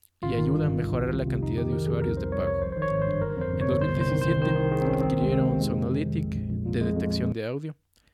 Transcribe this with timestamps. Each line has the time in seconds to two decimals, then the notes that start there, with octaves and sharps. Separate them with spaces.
0.23 G#1 F4
0.38 D#3
0.52 G2
0.68 G#1
0.82 C2
0.97 C3
1.12 C2
1.27 C3
1.42 F2 D#4
1.57 D#3 G4
1.72 D#3 A#4
1.86 F2 G#4
2.02 C2 A#4
2.17 C2 C5
2.32 C2 C#5
2.47 F3 C#5
2.62 G#1 C5
2.72 D#3 C5
2.82 C#5
2.92 G#1
3.02 G2 C5
3.22 G1 A#4
3.36 F2 C5
3.51 G1
3.61 C#5
3.67 G1
3.81 C2 C5
3.96 C2 C5
4.11 D#3
4.22 C5
4.27 C2
4.42 D#3 C5
4.56 D#3
4.71 D#3 G#4
4.81 C4
4.86 G#1 C#4
5.01 D#3 C4
5.16 C#2
5.21 G#3
5.31 C3 C4
5.41 A#3
5.46 C3
5.61 F2 G#3
5.76 C3
5.91 D#3
6.06 F2
6.21 A#1
6.36 A#1
6.50 A#1
6.65 A#2
6.81 F2 G#3
6.95 F2